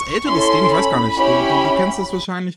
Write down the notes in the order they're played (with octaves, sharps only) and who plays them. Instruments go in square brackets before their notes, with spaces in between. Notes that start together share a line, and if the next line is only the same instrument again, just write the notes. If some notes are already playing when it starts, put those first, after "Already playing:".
Already playing: [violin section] C#6
C#4 E4 A4 C6
B5
C#4 E4 G4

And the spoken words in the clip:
älteres Ding, ich weiß gar nicht. Du, du, du kennst das wahrscheinlich,